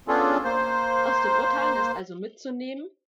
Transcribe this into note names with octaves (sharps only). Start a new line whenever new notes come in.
B3 C#4 D4 F4 G#4 A4
A#3 C5